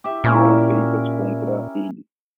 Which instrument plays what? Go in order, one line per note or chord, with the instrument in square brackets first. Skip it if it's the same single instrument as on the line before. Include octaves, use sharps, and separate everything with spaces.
[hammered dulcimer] G4 E5
[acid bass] A#2 [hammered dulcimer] C#4 E4 A#4